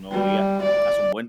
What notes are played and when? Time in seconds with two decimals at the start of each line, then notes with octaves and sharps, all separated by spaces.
0.11 G3
0.61 D5